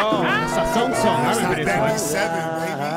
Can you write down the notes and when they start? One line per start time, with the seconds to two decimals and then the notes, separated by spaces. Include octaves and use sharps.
0.11 D3 F3 B3
0.52 E5
0.72 F5
0.92 B2 B3 D4 E5
1.65 F5
1.73 F2 E3 A3 E5